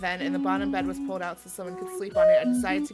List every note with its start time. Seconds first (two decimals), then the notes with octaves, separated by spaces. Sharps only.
0.20 C#4
1.65 F#4
2.15 D#5
2.44 B3
2.68 D4